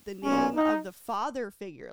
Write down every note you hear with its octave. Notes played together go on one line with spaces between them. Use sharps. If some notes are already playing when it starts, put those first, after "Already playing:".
B1 A#2 C#4
D#4